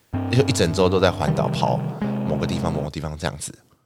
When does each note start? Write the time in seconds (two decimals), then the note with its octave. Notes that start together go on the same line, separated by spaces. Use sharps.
0.14 G2 C4
1.28 C3 D#3 E3 G3
2.02 C3 G#3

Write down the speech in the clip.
就一整周都在环岛跑某个地方，某个地方这样子。